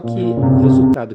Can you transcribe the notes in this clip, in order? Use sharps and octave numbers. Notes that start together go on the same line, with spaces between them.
A#2
A#2
C#3
C3
C3